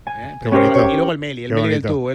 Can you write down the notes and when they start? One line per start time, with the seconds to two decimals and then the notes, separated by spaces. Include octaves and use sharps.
0.07 G#5
0.52 C#4 G4 A#4 C5
0.75 G4 C#5